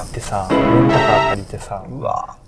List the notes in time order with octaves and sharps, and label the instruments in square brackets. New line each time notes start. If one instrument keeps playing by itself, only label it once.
[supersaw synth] C#3 [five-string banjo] G#3 E4 B4
[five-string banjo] G4 A4 [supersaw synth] E5 A#5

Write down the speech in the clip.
行ってさ、レンタカー借りてさ、うわ。